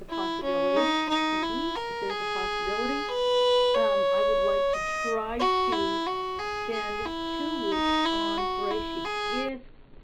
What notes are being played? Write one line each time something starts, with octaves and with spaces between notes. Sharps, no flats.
E4
C#4
D#4
D#4
E4
A#4
G#4
B4
C#5
D#5
F#4
E4
F#4
G#4
G#4
E4
D#4
E4
F#4
E4
G#4